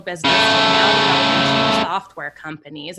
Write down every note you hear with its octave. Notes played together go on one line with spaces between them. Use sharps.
C#3 A3